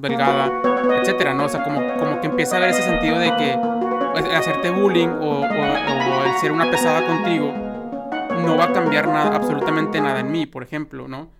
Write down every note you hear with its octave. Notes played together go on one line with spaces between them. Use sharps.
A#3
F#4 B4
F#4
B3 C#5
C#5
B3
D#5
F#4
F#4
A#3 C#5
C#4 F5
B3 D#5
C#5
B3
C#5
F4 C#5
B3
B3 D#5
F5
B3 D#5
A#3 D#5
A#3
A#3 B4
A#3
A#3
F#4
B4
C#4 C#5
F#4
F#4 D#5
C#5
C#4
C#5
B3
G#4
B3
A#4
D#4
A#3
F5
G#3 D#5
F#5
D#4
G#5
A#3 A#5
B5
F#4
B5
F#4 A#5
F#4
B3 G#5
A#5
B3
G#5
F#4 G#5
A#5
G#3
F5
B3
G#3
A#3
C#4
D#4 F#5
A#3 C#5
B4
B3
C#5
B3
G#3 A#4
F4
G#3 G#4
B3
F#4 A#4
G#3
G#3 G#4
G#3